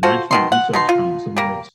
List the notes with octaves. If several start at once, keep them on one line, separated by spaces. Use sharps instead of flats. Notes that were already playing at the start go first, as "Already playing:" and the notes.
F4 F#4 A4 C5
B2 D#3 C6
F#5
B2 D#4 C6
F4
G3 A#3